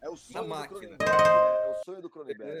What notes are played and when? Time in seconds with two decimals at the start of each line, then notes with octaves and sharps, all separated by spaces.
1.00 D#5
1.06 C5
1.13 F#5
1.19 D#5
1.25 C5